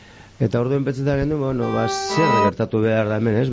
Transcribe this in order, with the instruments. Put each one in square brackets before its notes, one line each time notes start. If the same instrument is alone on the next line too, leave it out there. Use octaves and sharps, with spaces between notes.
[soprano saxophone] G4
[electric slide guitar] G#3 A3 G4 [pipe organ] D#5 E6 [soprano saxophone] B5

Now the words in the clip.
eta orduen betzetan gendu, bueno, ba, zer gertatu behar da hemen, ez?